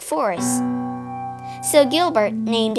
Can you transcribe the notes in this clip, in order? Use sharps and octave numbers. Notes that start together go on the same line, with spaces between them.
F#2 B2 G5
A3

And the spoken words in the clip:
force. So Gilbert named